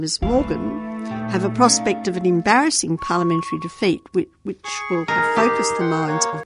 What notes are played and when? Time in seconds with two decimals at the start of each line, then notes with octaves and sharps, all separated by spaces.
0.22 A3 D4 E4 B4 F5
1.11 A#2 D#4 G4
1.66 C#4 D#4 D5 F5
2.98 C#6
4.64 G#4 C#6
5.08 D#4 G#4 A#4
5.36 G4
5.80 F#5 G5 C6
6.07 A#3 C#5